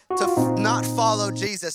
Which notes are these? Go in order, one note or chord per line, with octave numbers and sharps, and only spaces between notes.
F#4
F4
A#2 C4 D#4